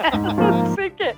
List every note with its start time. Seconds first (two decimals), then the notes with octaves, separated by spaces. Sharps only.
0.13 G#2
0.38 F3 A#3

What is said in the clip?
não sei o quê.